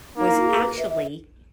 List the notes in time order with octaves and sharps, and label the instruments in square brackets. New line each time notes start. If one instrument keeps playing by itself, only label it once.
[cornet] A#3 [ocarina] D#4
[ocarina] E4
F#4
G#4
B4
E5
E5